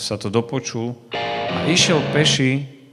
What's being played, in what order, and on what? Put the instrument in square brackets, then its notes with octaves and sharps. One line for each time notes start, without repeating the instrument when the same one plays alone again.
[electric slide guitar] G#4 A#4 D5 F5 G#5
F3 C4 F4 G4 B4 D#5
C#3 G3 A3 B4 C#5